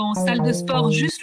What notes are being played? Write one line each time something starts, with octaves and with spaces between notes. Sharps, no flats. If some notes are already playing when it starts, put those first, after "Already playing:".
F#3
F3
D#3
F3
D#3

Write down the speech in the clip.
en salle de sport juste